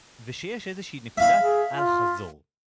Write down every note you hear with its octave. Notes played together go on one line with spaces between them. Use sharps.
E5 F5 B5
G#4
F4